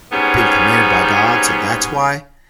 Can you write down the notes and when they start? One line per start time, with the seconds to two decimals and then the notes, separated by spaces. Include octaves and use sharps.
0.12 G#2 G3 B3 C#4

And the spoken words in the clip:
been commanded by God. So that's why